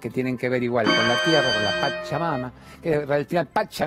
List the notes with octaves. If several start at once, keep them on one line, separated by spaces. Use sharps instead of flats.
F3 D#5 C#6 G6 C#7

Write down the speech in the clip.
que tienen que ver igual con la tierra, con la Pachamama, que al final Pacha